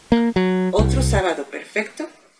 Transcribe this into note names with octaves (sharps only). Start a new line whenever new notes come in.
A#3
F#3
C2